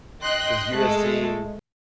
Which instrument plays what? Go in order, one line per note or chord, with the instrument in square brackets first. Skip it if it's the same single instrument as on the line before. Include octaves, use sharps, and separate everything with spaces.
[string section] D#5 G5 C6 F#6
G#3 A3 A4